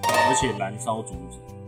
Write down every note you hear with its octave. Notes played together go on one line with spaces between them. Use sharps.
A#5
D#5
A5